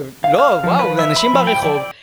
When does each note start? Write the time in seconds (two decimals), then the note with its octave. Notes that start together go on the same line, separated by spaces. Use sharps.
0.24 F5
0.39 F6
0.64 F3
0.79 B4
0.99 E5
1.16 B5
1.33 F3
1.47 G5
1.63 D5